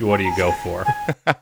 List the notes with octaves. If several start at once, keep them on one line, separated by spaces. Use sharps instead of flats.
G#5
A#5
G#5
G#5
G#5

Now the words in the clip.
what do you go for?